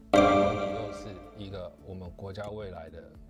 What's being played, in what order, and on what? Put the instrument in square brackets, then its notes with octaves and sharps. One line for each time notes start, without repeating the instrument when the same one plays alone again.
[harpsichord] G2 C5 D6